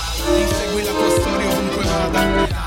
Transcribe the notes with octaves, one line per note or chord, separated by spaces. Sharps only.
D#4 F4 D5
G#4
D#4 F4 A4 C5
G3 C4 D4 E4 C5
E3 G3 F#4
D3 G3 E4 F#5 B5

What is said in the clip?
Insegui la tua storia ovunque vada,